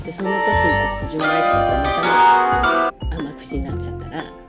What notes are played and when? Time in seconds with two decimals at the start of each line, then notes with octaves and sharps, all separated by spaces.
0.25 A4 D5 A#5
1.21 F4 B4 D5 D#5 G5
1.84 G4 D#5
2.03 B3 C#4 F#4 G#4 A#4 C5
2.63 B3 E4 C5 D6 F6